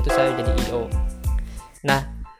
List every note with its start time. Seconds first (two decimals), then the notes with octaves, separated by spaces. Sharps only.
0.09 E4 G4 C5 F#5